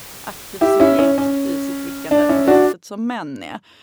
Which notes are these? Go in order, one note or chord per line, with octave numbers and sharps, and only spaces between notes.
E4 G4
C#4 E4
C#4
C#4
D4
C#4 E4
D4 F#4